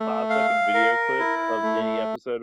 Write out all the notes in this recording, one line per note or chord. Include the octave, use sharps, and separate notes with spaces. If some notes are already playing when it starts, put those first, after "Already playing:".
Already playing: A3
F5
A#4
E4
A3